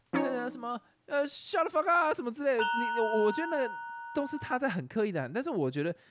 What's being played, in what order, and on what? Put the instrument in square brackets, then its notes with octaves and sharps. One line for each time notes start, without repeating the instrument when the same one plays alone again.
[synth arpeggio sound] F3 C#4 D#4 C#5
[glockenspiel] A#5 F#6 F7 G7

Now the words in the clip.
呃什么呃 shut the fuck up 什么之类的，你我觉得 都是他在很刻意的喊，但是我觉得